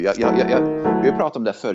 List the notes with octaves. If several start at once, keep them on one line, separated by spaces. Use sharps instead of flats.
F#3 A3 E4
D#3
F#3 A3 E4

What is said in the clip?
Jag, jag, jag, vi har pratat om det förr.